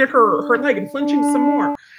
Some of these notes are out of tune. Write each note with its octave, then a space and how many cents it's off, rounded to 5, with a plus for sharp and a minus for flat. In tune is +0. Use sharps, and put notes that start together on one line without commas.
D4 -15
D4 -25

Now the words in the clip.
at her her leg and flinching some more,